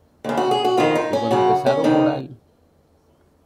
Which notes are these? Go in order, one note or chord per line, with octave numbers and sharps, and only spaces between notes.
D#2 C#3
F#4
G#4
F#4
F2 D#3 F4
D#4
C#4
F#2 C#3 F#4
C#4
F2 C3 D#3 D#4